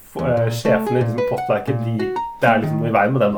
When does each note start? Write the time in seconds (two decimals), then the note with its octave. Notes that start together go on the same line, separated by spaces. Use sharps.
0.19 E2
0.37 A#2
0.65 A3
0.87 G#4
1.01 A#2
1.18 B4
1.38 F#5
1.67 A#2
1.99 F#4
2.16 A#5
2.48 A#3
2.64 D#3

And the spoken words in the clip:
eh, sjefene i liksom, Postverket, de, det er liksom noe i veien med dem.